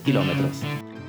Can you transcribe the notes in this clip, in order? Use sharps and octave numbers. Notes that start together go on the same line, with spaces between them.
C#3
D3
C#3
D3